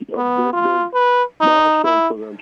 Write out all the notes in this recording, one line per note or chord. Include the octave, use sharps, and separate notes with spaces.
B3
F4
B4
D#4
E4